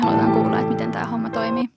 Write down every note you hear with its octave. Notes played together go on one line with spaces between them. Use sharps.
A2 E3 G3 A5
G4
A4
C5